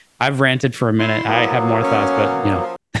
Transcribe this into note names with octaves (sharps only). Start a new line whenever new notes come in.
E4 C6
F#3 A#3 B3
C#4
F3